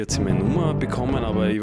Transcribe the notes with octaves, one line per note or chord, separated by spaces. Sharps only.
F1 E2 C#3
B2 D3 G#3
G#1 D3 G3
A1
D2 G2 A#2 E3
F#2 F#3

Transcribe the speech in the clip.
hat sie meine Nummer bekommen, aber ich